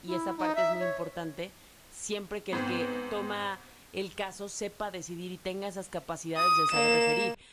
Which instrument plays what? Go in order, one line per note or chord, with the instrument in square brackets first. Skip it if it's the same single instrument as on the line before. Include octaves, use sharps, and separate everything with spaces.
[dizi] E4
D#4
E5
C#5
[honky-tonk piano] G#2 C4 [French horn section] B3
[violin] D#6
A#3 E7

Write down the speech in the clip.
Y esa parte es muy importante siempre que el que toma el caso sepa decidir y tenga esas capacidades de saber referir.